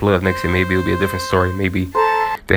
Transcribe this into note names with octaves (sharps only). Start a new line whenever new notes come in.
C5
A4 C5 A5 A#5